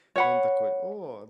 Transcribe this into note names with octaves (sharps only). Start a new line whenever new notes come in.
C#5 F#5 B5